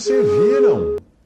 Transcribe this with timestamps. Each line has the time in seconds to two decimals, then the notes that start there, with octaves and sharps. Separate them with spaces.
0.06 G#4